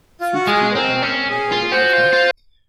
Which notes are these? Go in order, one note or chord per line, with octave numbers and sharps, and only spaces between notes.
F4
F#4
G#3 G#4
C4 A#4
C#4
G#4
F4
F#4 C5
F4
F4